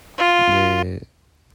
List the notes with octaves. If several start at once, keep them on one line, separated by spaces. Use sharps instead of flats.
F4